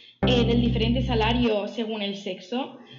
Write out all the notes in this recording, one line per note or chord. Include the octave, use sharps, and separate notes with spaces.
B1 C3 G3